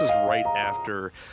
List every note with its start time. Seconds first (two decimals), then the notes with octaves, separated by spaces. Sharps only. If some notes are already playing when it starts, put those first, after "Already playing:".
Already playing: D#5
0.09 F5
0.27 F5
0.45 A#5
0.63 A#5